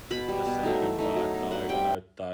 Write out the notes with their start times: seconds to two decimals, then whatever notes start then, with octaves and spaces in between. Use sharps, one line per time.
0.11 B2 B5
0.28 G3 B3
0.46 B2
0.63 F#3 A3 D#4
0.81 E3
0.98 A3 D#4
1.16 F#3
1.34 B3 D#4
1.51 B2 F#5
1.69 G3 C4 G5